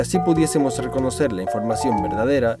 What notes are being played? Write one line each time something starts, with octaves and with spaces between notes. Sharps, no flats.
A4 F#5
F#4
A4 F5
F#4
F#4
F#4
D5 F5
A4 F#5
A5
D#4 G#5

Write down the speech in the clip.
así pudiésemos reconocer la información verdadera